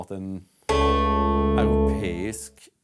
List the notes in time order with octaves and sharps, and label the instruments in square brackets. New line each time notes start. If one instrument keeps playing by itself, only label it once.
[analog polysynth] C#2 [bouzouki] A3